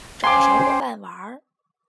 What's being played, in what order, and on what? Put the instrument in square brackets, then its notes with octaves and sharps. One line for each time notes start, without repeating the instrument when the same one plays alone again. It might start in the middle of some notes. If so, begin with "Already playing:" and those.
[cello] C#4 C5 [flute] G5 [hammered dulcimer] G#5 D6 [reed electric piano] C6